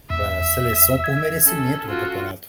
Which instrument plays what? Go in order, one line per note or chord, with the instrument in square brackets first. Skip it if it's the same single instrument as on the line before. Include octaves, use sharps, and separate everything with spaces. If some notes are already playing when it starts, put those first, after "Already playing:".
[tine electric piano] E2 [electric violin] E5
[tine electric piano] G#6
[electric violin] C#4 A4
F4 F#4